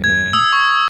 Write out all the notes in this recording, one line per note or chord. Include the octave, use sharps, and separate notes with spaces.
G#6
D#6 E6
C#6